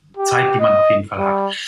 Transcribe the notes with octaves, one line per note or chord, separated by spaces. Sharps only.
G4
D#5
G3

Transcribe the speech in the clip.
Zeit, die man auf jeden Fall hat